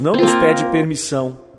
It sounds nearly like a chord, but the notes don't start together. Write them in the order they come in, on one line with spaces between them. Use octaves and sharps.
C4 F4 A#3 A#4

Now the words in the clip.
não nos pede permissão,